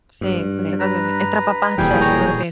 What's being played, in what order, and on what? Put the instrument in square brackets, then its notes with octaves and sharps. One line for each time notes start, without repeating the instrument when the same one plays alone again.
[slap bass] G2
[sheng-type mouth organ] B4 A#5
[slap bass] D#1 B2 E3 [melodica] G3 G5 [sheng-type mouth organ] G#4 G#5
[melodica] C#5 G5 A#5